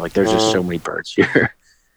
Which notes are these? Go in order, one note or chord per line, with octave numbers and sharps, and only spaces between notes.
A2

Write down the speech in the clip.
Like, there's just so many birds here,